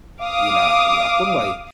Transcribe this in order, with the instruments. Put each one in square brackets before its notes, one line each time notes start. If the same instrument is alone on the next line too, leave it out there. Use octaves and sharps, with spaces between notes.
[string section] F5 D6 D#6